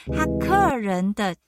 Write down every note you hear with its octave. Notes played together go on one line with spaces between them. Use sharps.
D2 C3 E3 G#3